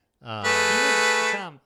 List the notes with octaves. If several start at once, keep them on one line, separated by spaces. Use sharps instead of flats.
A3 G#4 B4